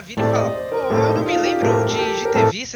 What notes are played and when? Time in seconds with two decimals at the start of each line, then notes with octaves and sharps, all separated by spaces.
0.17 A2 A3 C4 G4 D5
0.35 D#5
0.53 C5
0.72 A#4
0.90 A2 A3 C4 G4 A4
1.08 D#4
1.26 F4
1.44 G4
1.62 A2 A3 C4 G4 A#4
1.91 A4
1.98 G4
2.25 A#4
2.35 A2 A3 C4 A4